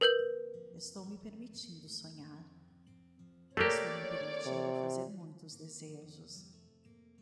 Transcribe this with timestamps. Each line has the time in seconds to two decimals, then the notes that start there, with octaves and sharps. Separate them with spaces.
0.01 A#4 B4 G6 F#7
3.57 A3 A#3 G4 A4 A#4 C#5 D5
4.46 C3